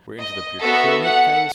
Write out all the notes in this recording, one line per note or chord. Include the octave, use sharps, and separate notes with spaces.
D#5
B3 F#4 A4 E5
F#5